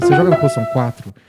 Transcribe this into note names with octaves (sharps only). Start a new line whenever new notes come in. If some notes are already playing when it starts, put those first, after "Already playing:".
F4
F#5
F#4
E5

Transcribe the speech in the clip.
Você joga na posição 4,